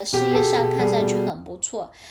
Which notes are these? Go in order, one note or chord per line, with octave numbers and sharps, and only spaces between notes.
B2 G4
G#4
B2 A4
B2 A4
G3 G#4
B2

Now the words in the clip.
事业上看上去很不错，